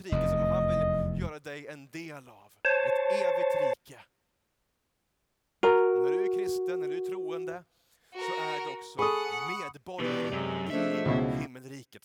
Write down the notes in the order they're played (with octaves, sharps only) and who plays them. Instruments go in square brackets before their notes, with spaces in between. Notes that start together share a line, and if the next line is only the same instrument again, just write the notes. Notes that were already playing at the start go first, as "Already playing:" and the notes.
[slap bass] F1 E2 [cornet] D#5
[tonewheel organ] C5 C#5 A5
[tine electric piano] F#4 [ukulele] A#4 A#5
[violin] F#4 A#4
[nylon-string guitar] G#4 A4 [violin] F#5 [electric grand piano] B5 C#6 D#6
[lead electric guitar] B2 E3 [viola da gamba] B3 B4 D5 [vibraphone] G4
[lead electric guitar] F#2 [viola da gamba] C3 G#3
[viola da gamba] F3 A3 D4 [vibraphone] G#4 C5 D#5 [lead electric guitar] E5
[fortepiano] C#2 B2 [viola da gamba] E4